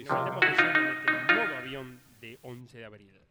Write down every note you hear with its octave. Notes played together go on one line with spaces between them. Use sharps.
C#2 C3 F3
E4 F#4
D#4 F4
D#4
D#4
D#4 F4